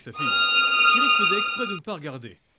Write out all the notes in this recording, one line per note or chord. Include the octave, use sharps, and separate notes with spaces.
D#6 F6